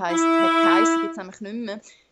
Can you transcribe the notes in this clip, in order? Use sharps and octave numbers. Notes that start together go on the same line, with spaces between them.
E4